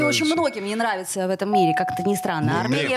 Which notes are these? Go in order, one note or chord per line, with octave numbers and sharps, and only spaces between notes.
C#7
F#5